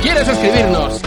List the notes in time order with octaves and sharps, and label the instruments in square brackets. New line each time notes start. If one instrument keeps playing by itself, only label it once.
[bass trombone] A2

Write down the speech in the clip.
¿Quieres suscribirnos?